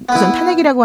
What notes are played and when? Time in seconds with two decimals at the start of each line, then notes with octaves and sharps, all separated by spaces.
0.09 B3
0.12 B4
0.15 E4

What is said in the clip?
우선 탄핵이라고